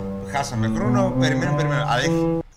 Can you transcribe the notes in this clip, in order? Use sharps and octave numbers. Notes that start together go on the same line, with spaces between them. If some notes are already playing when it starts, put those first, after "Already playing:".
Already playing: G2
A2
B2
C3
D3
E3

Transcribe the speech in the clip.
Χάσαμε χρόνο. Περιμένουμε, περιμένουμε. Αλλά έχει,